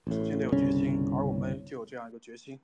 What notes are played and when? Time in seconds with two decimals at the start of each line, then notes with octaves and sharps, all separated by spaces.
0.07 A1 A2
0.52 G1 C2 C#3 C#4